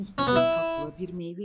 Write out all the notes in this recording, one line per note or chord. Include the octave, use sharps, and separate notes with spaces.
C#4
B3
E4